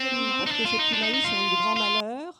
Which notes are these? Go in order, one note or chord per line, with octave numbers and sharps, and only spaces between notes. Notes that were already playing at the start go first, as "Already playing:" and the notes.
Already playing: C4
D#4
D4
F4
D#4
D4
D#4
D#4
F4
F4